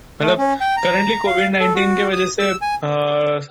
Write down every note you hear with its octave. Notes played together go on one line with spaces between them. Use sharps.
A3
C#4
G5
A#5
F5
A4
F#4
D#6
E6
G#5